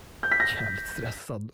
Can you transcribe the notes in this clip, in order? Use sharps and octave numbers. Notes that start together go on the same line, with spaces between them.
G6
B6
A#6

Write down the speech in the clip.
jävligt stressad.